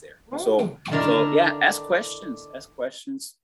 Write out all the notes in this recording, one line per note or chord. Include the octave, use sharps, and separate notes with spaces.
D3 D#3 D4 E4 A#4